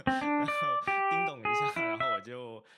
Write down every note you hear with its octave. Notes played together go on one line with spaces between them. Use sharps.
C4
D4
D5
G4
G#4
E4
E5